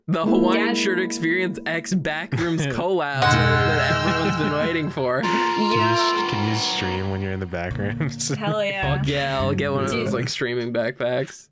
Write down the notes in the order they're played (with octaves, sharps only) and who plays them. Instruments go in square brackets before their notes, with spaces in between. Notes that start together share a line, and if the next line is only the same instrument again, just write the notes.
[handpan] G#3 A#3 E4
[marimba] F2 B2 [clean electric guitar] G#3 [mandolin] F#5 [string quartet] G5 E6 F6
[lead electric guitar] B3 A#4 [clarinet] F4
[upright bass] A#2 D3
D2 C#3
G2
G#2